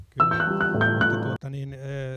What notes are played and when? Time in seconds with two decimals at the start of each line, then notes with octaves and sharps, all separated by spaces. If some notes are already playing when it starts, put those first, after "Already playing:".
0.20 E3 E6
0.31 G6
0.40 F#6
0.47 G3
0.61 F#6
0.74 A2
0.81 G6
1.01 A2 F#6